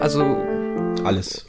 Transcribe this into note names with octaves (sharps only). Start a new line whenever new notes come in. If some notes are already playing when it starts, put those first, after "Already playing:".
Already playing: A3 D4
G4
A3
F3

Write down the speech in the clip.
Also alles.